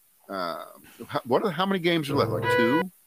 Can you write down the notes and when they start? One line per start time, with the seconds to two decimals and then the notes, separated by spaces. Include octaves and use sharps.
2.09 C2 A2
2.43 B4 B5 G#6 C#7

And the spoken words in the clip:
Uh, what are, how many games are left? Like two?